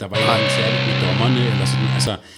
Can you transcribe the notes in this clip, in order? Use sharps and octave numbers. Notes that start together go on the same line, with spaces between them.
C2 C#5